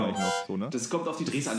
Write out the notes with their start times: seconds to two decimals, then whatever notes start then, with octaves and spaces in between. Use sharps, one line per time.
0.15 G5
0.19 F5
0.24 B4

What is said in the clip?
wahrscheinlich noch. So, ne? Das kommt auf die Drehs an.